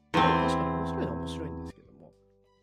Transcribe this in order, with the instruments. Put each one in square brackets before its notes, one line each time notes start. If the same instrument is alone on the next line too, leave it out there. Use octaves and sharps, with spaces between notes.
[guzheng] E2 C4